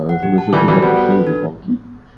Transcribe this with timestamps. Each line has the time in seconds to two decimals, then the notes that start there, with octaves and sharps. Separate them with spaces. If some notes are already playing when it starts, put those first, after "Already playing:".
0.09 F#5
0.23 G4
0.38 A5
0.53 E3 G3 A4
0.68 E3 G3 F#4
0.82 G3 B3 C5
0.97 A4
1.12 B4
1.27 D4